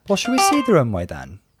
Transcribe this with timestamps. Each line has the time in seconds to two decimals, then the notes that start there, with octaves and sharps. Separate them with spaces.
0.25 F5
0.38 G4
0.53 C5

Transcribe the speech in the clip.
Well, should we see the runway then?